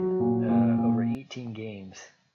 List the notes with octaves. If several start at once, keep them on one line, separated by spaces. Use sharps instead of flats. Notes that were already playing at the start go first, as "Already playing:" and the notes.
Already playing: F#3
A#2
A#2
A#2